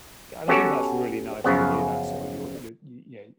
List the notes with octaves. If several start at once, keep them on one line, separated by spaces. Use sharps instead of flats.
B3 C#4 F#4 G4 A4 C#5
F#2 C#3 F3 F#3 B3